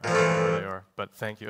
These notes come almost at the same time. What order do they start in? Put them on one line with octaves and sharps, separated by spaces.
A#2 F3 F2 A3 E3